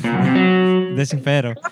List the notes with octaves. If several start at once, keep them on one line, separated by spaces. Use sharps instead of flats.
A#2
F#2
C3
F#3